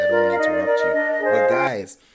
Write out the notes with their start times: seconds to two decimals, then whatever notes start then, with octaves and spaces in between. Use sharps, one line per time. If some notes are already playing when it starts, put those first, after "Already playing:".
Already playing: D5
0.09 F4 A#4
0.30 F5
0.38 D#4 D#5
0.51 D5
0.65 A#4 D5
0.78 D#5
0.92 D4 D#5
1.12 D#5
1.20 G#4 C5
1.29 F5
1.48 F4 G5